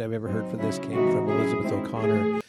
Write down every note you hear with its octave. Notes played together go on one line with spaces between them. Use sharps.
F#3 C4 D#4
C#3 F#3 C#4 E4
C3 E3 G#3 D#4 F#4
F#3 C#4 E4 G#4
D#3 G#3 C4 E4
A2 E3 A3 G#4